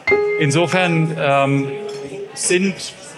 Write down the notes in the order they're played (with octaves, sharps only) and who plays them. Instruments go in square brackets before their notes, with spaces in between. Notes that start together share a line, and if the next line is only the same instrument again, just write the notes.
[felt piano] G#4 C7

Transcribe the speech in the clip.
Insofern ähm, sind